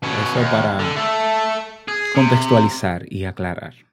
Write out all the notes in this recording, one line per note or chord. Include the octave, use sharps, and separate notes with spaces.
B2 C#4
D#2
D3
A3 A4
G#4
C3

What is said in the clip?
Eso para contextualizar y aclarar,